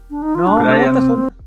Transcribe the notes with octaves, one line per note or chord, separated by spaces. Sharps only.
D4
D#4
F4
D4
C4